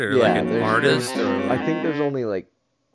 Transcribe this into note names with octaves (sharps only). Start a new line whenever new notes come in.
D#3 F3 A#3 D#4 F#4
D3
C#3
D3
A#2
B2
C3
C#3 G#3 C4 F4
B2
C3
C#3
D3
E3
D#3
D3